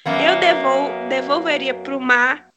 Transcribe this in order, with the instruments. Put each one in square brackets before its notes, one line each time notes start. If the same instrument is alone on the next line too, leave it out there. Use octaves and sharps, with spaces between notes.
[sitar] F#2 A#3 B3